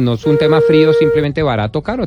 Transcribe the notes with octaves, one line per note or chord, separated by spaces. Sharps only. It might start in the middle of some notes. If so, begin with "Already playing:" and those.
A#4